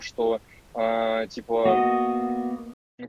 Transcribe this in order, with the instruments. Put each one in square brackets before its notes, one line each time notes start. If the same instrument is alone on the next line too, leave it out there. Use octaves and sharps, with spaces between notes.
[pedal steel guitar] A#3 B3 D#5 [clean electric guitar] F#4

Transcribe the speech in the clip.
что, типа, ну,